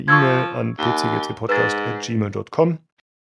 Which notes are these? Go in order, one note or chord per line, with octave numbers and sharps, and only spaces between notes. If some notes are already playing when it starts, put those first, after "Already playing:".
F3 C#6 E6 G#6
D#2
G#2 B4 A6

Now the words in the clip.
E-Mail an pcgcpodcast.gmail.com.